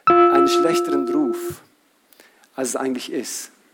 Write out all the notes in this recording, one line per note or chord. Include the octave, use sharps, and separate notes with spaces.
F4 E6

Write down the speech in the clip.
einen schlechteren Ruf, als es eigentlich ist.